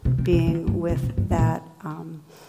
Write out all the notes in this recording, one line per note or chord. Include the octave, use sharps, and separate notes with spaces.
C3
C3
C3
D#3
G2
C3
A#2
G2
G2
A#2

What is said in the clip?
being with that um,